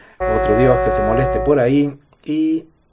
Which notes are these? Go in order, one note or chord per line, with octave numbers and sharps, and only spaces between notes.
A1 F#3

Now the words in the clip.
otro Dios que se moleste por ahí, y